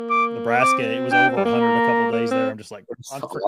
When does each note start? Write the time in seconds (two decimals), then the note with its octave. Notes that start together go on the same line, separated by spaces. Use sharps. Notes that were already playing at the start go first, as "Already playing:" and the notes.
Already playing: A#3
0.10 D6
0.60 C4 D6
1.11 D4 G5
1.29 C4
1.37 G3
1.45 A#3
1.62 A#5
2.12 A#3
2.31 C4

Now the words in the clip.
Nebraska, it was over 100 a couple days there. I'm just like, I'm